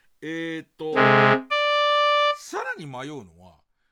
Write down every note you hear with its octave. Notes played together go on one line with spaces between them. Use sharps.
C3 G#3
D5